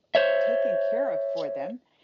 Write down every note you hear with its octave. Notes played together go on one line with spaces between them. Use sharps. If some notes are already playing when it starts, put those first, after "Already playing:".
C5 C#5 E5